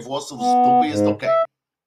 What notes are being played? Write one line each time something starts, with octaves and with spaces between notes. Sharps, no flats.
B3
G#2
E5